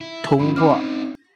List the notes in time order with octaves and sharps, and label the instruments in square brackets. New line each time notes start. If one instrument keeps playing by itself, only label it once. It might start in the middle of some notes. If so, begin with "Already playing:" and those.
[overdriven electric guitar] E4
[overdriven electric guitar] G#2 F3 [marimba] C#4 D4 B5
[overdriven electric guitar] C4 D#4 [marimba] B5 D6 F6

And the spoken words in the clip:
通过